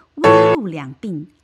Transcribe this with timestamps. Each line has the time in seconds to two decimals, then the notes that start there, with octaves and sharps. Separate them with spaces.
0.24 A2 E3 A4 C#5